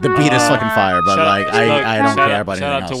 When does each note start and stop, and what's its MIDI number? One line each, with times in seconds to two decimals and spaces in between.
0.03 0.20 66
0.30 0.54 62
0.58 0.81 57
0.93 1.35 87
1.35 1.47 75
1.53 1.85 68
1.99 2.10 61
2.16 2.26 66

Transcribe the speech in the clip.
The beat is Uh, fucking fire, but Shout out- like I, look, I don't shout care out, about shout anything out else.